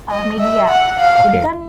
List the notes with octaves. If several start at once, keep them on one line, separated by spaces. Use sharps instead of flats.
D#5
E5
F#5
F5